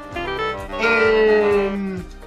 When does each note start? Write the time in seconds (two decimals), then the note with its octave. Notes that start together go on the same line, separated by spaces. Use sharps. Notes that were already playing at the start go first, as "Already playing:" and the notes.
Already playing: D4
0.09 F2
0.15 F4
0.23 E3 G4
0.38 G3 A4
0.52 G2
0.67 G2 C#5
0.82 D3 A#4
0.96 G3
1.12 G2
1.26 G2
1.41 D3
1.55 G3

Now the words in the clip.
El,